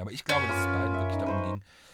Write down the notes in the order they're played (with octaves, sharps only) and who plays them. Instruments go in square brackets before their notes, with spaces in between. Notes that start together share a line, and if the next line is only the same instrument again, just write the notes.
[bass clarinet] F#2 [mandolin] C#4 [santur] C#5 F#5
[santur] F4 B4 D6
E5
D#4
B4 C5 C#6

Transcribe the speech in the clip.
Aber ich glaube, dass es beiden wirklich darum ging,